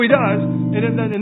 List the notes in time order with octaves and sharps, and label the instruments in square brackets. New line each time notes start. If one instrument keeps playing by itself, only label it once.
[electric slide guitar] B2 D3 F3 D4 D#4 D5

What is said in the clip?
he does, and then in